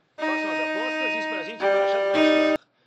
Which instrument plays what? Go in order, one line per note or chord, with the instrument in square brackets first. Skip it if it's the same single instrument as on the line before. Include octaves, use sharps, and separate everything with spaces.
[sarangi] D#4
G3
[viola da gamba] D#4